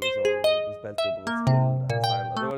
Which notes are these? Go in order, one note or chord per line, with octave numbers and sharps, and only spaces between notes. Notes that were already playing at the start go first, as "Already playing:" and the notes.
C5
G#4
D#5
E5
A#3
C3
A#2
G5
A3